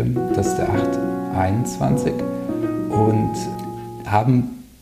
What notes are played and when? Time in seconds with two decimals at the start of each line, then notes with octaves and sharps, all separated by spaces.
0.16 B2 F#4
0.31 F#4
0.45 F#3 F#4
0.60 F4
0.74 B2 C#4
1.03 F#3
1.32 B2
1.62 F#3
1.90 B2 B3
2.19 F#3 C#4
2.49 A#2 D#4
2.63 D#4
2.78 F#3
2.92 G#4
3.06 A#2 G#4
3.36 F#3
3.64 A#2